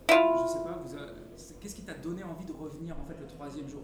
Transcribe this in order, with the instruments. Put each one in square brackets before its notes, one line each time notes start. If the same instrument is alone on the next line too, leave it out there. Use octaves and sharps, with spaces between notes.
[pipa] E4 F4